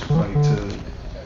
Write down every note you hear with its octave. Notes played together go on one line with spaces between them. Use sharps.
D3
E3
D3